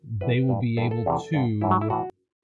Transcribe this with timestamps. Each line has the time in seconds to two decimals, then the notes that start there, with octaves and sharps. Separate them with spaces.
0.21 F#2 E3 B4
0.49 G2 E3
0.77 G2 E3 A4
0.91 A4
1.06 E2 C3 E3
1.34 G2 D3
1.61 F#2 E3 E4
1.71 F#3
1.81 E4
1.90 A2 E3 F#4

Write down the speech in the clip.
they will be able to